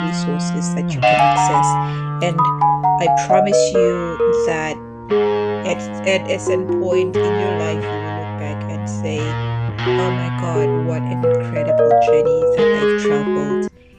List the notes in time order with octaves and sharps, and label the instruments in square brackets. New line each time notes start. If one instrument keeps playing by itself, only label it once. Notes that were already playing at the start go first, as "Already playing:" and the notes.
Already playing: [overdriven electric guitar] F3
B2
[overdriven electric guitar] D3 [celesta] D#5 F#5
[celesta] F5 G#5
F#5 A#5
G#5 B5
B5 D#6
G#5 B5
F#5 A#5
F5 G#5
D#5 F#5
B4 D#5
[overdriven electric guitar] A#2 [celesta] A#4 D5
[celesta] A#4
[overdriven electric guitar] G#2 [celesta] G#4
[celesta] F#4
F4
F#4
[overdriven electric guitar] G#2 [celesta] G#4
[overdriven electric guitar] G#2
A#2
G#2
A#2
[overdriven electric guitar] B2 [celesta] F#4
[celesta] G#4
[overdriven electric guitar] A#2 [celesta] B4
[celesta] D5
D#5
A#4 D5
D5 F5
A#4 D5
B4
B4
[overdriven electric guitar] G#3 [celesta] A#4
[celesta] G#4
G#4
F#4
F#4